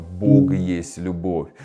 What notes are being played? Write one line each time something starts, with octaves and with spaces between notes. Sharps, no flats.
C#3